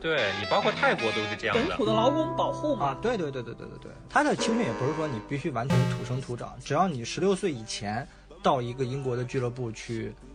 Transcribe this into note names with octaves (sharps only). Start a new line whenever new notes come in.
G4 G#4
E5
D#2
E2
G#4 D#5
D#2
C3 E4 E5
G#2 A#3 B3 C#5
B2 F3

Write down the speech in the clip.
对你包括泰国都是这样的本土。的劳工保护嘛。啊，对对对对对对对，他的青训也不是说你必须完全土生土长，只要你十六岁以前到一个英国的俱乐部去，